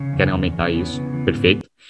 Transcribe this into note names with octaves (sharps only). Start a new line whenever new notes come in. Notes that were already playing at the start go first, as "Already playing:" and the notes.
Already playing: C#3 C#4
E2
E2
E2
C#4
E3 B3
C#3
E3
G#2